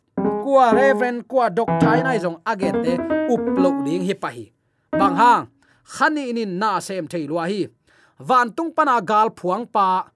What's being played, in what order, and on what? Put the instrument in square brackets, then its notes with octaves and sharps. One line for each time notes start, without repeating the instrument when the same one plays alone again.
[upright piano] G3
G#3
G#3
E3
D#3
E3
G3
A#3
B3
E4
D#4
A#3
B3
C#4
D#4
C#4